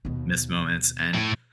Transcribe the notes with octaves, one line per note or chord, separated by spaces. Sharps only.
D#2 B2
A2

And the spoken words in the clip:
missed moments and